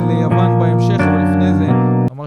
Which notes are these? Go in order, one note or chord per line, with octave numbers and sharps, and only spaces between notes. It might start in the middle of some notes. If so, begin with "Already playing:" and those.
Already playing: A#2 F3 A#3 B3
A#2 F3 A#3
F#2 D3 F#3 A#3 D4
B2 F#3 A#3